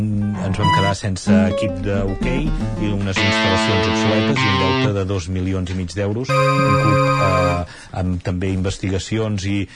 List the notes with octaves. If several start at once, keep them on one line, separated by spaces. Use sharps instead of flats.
G4
F1 F#3 C6
D#3 E3 E4 B5
G#3
C#5
C4
A3
G4
F3
D#3
A2
F3
A2 A3
C3
C#3 C5 D#6 D7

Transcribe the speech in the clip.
ens vam quedar sense equip d'hoquei i unes instal·lacions obsoletes i un deute de 2 milions i mig d'euros. Un club eh, amb també investigacions i,